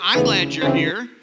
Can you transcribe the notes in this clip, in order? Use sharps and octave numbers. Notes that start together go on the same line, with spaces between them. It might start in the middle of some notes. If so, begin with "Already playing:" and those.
D2 C#3 E3 B3
D2 C#3 E3 C4